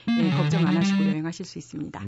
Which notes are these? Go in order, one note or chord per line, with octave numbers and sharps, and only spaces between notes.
A#3
F#3
C#3
D3
E3
F#3
G3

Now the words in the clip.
예, 걱정 안 하시고 여행하실 수 있습니다.